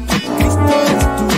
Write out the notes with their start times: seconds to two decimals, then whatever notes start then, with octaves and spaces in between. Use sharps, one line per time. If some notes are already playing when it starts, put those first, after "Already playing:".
0.22 B1 B2 G#3 D4
0.55 A2 G#3 D4
0.86 B2 A3 C#4 F#4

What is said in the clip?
Cristo es tu